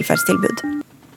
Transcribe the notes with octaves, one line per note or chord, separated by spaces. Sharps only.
C7
F6
D6
A#6
D4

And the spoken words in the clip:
Velferdstilbud.